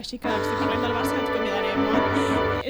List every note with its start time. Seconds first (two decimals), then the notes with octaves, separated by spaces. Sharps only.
0.24 G2 B3 D4 A4 D5
0.57 F#2
0.62 G2
0.99 F#2
1.75 F#2
1.93 G2
2.12 F#2
2.31 G2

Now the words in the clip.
així que si parlem del Barça et convidaré, Mot. Molt bé.